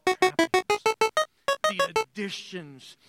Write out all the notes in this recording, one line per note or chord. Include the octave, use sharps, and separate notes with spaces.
F#4
F#4
E4
F#4
G#4
A4
A4
D#5
C#5
D#5
C#5
A4